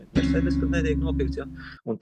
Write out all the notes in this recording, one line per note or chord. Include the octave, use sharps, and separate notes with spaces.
C#2 E3 C4 C#4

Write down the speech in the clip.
Mercedes, kas netiek nopirkts. Ja? Un